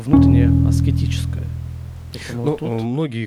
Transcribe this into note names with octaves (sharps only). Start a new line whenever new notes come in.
E1 C#4